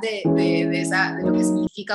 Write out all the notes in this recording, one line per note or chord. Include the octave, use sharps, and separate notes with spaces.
E3 G#3 C#4
F#3 A#3 D#4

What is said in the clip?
de, de, esa, de, lo que significa